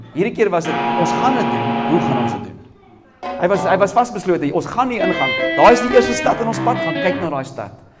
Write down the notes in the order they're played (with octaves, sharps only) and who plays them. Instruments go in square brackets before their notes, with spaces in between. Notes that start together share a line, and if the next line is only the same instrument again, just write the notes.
[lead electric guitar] A#2 C#3
[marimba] D2 C#5 C6 [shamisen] B3 C#4 F#4
[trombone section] F#2 C3 [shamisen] D4 E4 F#4 [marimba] C#5 A5 D6
[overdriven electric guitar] E4
C5
E4
B3
G4
D#4
D2
C2
E4
C#4
G#2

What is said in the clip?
Hierdie keer was dit ons gaan dit doen. Hoe gaan ons dit doen? Hy was hy was vasbeslote, ons gaan nie ingaan. Daai is die eerste stad in ons pad, gaan kyk na daai stad.